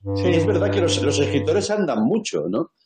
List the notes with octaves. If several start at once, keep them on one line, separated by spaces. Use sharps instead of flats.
G2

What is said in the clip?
Y es verdad que los, los escritores andan mucho, ¿no?